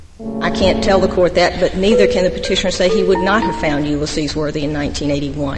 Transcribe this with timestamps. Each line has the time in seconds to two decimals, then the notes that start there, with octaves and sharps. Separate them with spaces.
0.21 A#2 C#3 F#3 A3
1.92 B4
2.45 C#5
2.89 A4
3.15 E4
3.42 E4